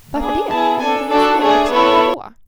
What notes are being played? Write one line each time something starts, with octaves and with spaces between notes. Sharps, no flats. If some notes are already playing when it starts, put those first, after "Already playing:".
D4 G#4
B3 E4 G#4 A5
D4 A4 G#5
D4 F#4 A4 D5
A3 D4 G#4 C#5
B3 E4 A4 C#5